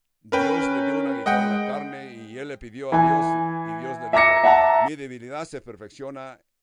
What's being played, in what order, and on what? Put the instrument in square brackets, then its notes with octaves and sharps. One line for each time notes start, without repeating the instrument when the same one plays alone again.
[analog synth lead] C#4 [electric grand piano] A#4 B4 G5
[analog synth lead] G#3 [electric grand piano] D#5 F#5 G5
[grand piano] E3 G#5
E5 A#5 D6 A#6 C#7
E5 F#5 A5 A#5